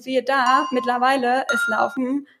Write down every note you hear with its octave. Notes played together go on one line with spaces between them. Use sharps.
C6
F6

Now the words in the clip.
siehe da, mittlerweile ist Laufen